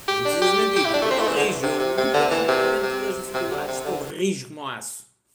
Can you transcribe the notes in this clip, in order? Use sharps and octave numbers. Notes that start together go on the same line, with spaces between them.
G4
D4
G4
G4
E4
D4
A3
C4
A3
E3
D3
C3
C3
C3
D3
E3
C3
C3
C3
D3
C3
D3